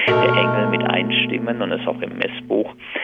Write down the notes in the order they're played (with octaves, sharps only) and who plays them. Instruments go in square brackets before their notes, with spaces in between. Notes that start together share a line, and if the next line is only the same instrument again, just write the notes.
[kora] B2 A3 A#4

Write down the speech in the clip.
der Engel mit einstimmen und es auch im Messbuch